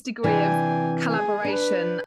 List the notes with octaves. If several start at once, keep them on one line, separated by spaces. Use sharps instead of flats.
C3 E3 D4 G5 G#5
G#4 G#5
D4 B4